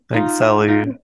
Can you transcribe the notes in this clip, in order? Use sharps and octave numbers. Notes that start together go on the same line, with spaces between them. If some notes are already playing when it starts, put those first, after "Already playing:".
D#4 F4
D#4 F4